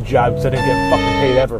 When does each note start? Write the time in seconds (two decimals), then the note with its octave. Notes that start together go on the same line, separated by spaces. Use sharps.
0.11 G2 C#3 B4 E5
0.57 C#4 A#4 C#5 A5
0.90 G2 A4 D#5